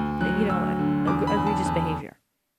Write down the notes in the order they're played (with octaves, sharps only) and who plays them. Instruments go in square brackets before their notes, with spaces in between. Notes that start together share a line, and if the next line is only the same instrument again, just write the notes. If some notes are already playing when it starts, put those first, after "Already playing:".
Already playing: [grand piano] D2
F#3 F#6
D2 E6
D3
E2 D6
B5
E2
A5
E2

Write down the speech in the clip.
you know, eg- egregious behavior?